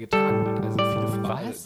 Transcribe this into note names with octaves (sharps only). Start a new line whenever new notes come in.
G3 A4
A2
G3
A2
G3 D5
A2
G3